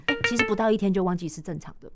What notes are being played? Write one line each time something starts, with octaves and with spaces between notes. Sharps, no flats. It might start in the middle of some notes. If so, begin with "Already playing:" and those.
A#4
A#4
A4